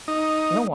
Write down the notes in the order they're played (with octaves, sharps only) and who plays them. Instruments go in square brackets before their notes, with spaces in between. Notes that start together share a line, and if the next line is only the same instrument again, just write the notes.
[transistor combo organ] D#4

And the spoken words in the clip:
não